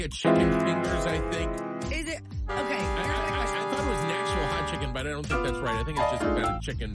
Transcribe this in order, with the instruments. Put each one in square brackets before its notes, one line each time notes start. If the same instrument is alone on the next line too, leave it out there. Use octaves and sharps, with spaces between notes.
[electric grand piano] E3 G#3 C4 F4 E5
[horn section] G3 D4 G4 G#4 F5
[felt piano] B3 F4 D6 F6 D7 E7
A5 C#6
D5 D#5 F5 G#5 A5 B5
G#3 A3 D4 D#4 F4
F5 G5 E6